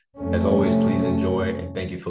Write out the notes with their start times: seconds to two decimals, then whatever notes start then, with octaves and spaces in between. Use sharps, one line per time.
0.17 F2 C3 A3 C#4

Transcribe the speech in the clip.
As always, please enjoy and thank you for